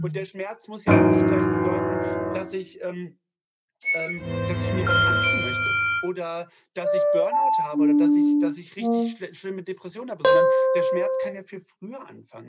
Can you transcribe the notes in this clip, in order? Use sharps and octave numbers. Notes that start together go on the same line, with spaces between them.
A1 F#2 D#4 D#5 D7
C#7
G#1 E2 C5
F6
D7
D5
A5
D4
A#3
C5